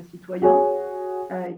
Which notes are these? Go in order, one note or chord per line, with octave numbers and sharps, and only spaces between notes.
F#4 G#4 C#5 G#5